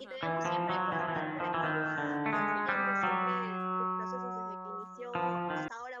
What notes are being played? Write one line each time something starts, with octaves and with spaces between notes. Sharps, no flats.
E3
F3
F#3
E3
F3
E3
D#3
F3
E3
D#3
D3
A3
G#3
G3
F#3
F3
D#3